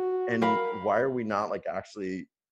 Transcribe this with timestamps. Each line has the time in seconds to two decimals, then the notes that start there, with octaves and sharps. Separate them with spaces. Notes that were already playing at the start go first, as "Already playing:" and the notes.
Already playing: F#4
0.42 A#4 F5 B5